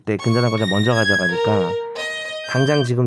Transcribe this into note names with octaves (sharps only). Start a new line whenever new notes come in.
C#6
A#6
G#6
A#4
D#5
G6